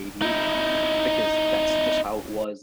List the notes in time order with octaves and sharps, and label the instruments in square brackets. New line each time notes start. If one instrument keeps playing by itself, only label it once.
[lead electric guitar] D#4 E4